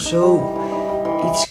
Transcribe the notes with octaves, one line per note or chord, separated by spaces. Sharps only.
D#4
G3
E3
E3
D#4
G3
E3
E3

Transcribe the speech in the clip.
zo iets